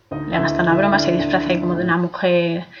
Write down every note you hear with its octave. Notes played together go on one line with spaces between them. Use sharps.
D2 D#4 D#5
E4 E5
D2
D3
E4 E5
D3 D4 D5
D2
F3
A2